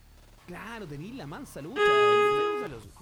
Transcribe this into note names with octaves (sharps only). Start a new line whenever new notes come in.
G#4